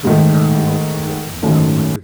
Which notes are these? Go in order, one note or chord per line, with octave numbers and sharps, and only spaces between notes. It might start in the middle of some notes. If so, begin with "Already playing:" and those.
G#2 D#3 A3
G#1 F#2 D#3 A3